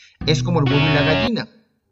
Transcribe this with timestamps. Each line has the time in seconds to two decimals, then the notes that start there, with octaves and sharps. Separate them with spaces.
0.21 E1
0.67 C#4 F#4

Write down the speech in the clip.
Es como el huevo y la gallina.